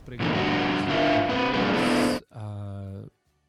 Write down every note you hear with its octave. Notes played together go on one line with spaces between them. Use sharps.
G#2 D3 E3 A#3
G2 D3 F#4
D4 E4 F4 A4 A#4 E5
C4 B4
D3 F#3 G3 A#3 F#4 G#4
B3 D4 E4 A4 B4 C5